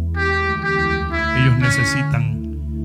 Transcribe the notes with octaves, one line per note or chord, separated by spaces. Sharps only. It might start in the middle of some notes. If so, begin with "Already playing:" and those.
G4
G4
E4
C#4